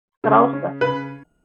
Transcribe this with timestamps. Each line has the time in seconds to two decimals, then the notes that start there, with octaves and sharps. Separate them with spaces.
0.24 C#3
0.53 C#4
0.81 C#3 B4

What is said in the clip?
skrásett